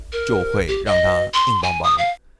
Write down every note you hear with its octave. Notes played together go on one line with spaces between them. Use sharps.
A#4
G4
D#5
C6
G#5
D#6
F5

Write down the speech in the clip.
就会让他硬邦邦。